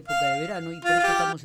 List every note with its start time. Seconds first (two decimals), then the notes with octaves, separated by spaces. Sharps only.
0.08 F5
0.85 F4
0.99 F4
1.04 G4